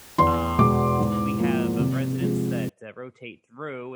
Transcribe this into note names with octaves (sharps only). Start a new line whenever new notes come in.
E2 C6
B2 G#3 B3 D6
G#2
F3 A#3
C3
F3 G#3